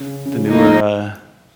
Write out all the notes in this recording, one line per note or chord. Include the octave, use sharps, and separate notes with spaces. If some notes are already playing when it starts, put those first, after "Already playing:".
Already playing: C#3
C#3
F3
A#3 D#4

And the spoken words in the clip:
the newer uh,